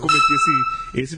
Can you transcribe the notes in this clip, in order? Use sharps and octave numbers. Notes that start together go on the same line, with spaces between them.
E6